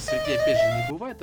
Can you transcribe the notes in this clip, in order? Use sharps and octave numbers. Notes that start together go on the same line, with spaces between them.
D#5
D5
D#5
E5
F5